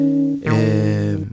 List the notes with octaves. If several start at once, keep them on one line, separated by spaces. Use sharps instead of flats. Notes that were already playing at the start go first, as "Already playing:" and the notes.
Already playing: D#3 C#4
D#3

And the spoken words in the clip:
é,